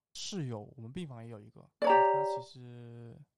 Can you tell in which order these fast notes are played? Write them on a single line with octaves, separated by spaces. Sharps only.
D5 C#5 A#5 G4